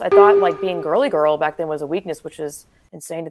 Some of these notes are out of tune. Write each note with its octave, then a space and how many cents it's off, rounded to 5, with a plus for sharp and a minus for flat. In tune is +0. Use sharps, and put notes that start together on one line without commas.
G4 +30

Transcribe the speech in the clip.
I thought like being girly girl back then was a weakness, which is insane to